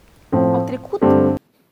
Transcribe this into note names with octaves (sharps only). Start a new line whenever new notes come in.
A2 F3 C4
G2 D3 A3 C4 G4